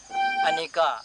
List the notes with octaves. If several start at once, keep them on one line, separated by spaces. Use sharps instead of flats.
G5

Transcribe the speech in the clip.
อันนี้ก็